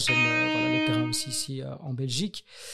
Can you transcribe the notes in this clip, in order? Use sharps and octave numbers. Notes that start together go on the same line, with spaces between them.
D#4